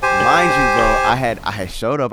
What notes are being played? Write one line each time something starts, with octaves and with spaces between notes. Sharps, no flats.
G4 C5 G#5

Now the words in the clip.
Mind you, bro, I had I had showed up.